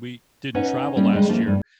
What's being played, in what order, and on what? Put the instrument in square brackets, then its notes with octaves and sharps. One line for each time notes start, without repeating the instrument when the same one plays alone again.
[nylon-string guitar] C#4 D#4 B4 C#5 F#5
G3 A#3 C4 C#4
F2 D3 G3 G#3 D#5
F3 A3 A#3 F4
G2